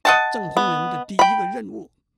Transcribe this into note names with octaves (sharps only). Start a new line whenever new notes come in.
D#5 F#5 A5
B3
G5 B5